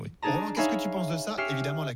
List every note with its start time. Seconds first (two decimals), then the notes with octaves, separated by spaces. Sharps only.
0.22 D4 D#4 G#4 A5 A#5
0.57 D#4 C#5 E5 F5 G#5 B5
1.37 C#4 G4 E5 F6 C7 C#7